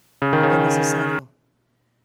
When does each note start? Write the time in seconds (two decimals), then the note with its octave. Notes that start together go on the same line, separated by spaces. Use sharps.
0.22 C#3
0.33 D#3
0.43 C#3